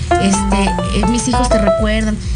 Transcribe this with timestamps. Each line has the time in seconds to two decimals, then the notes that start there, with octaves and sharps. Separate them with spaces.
0.11 F4
0.33 A4
0.52 G3
0.67 A5
0.78 D5
1.03 A4
1.33 B3
1.51 E5
1.67 E5